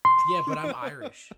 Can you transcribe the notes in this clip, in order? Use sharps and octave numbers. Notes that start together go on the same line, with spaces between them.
C6